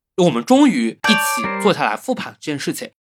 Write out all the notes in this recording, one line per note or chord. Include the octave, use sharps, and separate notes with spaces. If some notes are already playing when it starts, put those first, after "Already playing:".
C#5 D5 A5 G6
G3 A#4 C5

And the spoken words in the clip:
我们终于一起坐下来复盘这件事情。